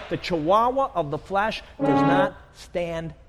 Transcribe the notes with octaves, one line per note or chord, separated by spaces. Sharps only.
D3 F#3 G#3 C#4